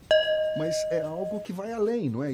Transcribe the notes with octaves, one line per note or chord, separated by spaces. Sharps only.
D#5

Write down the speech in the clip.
mas é algo que vai além, não é?